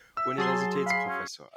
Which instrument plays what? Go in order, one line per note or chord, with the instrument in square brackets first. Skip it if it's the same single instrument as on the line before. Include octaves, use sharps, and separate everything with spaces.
[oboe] E5 [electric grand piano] E6
[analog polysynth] F#3 G#4 C6 [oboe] A5
[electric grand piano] F5 C7 [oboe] B5
[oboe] C#4